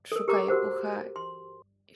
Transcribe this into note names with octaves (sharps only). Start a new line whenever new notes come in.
A4 A#4
G4 A#4 A#5 D6
F#4 A#4 C5 F#5
C6